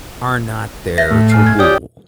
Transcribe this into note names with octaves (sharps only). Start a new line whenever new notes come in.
E5 A6 A#6
A2
G#5 F6 C7
G#6
G4 C#5 D5 D#6